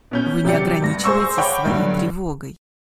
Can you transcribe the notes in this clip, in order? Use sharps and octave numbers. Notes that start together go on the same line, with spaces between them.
B2 C#4 G6
C3 F#3 G4 D5 C#7
D2 G2 A#6
G#4 C5 C#6 E6
C#5 F#5 G5 B5 C#6 D6
G2 D3 F#3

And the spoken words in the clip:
Вы не ограничиваетесь своей тревогой.